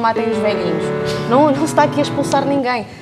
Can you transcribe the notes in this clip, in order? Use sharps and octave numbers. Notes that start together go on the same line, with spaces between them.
A3
G3
F#3
F#3
D3
D3
D3
B2
C#3
D3
E3
E3
F#3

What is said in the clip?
matem os velhinhos. Não, não se está aqui a expulsar ninguém.